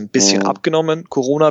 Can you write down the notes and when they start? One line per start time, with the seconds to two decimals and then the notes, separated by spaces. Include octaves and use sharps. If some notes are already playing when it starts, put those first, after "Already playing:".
0.17 G2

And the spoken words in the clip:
ein bisschen abgenommen, Corona